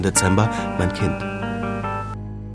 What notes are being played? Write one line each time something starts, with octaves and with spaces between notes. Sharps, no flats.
D4 A#4
A#3
G3
D4
G3
G3
A#3
G3
G3 A4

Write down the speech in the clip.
Dezember mein Kind.